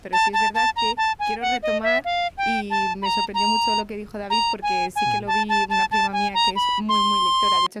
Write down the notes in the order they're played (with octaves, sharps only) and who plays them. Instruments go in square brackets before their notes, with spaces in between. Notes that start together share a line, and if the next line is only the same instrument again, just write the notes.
[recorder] A5
A5
A5
A#5
A5
G#5
F#5
D#5
E5
F5
G5
A5
B5
A#5
A#5
A#5
G#5
G#5
A5
A5
A5
A5
G#5
A#5
B5
C6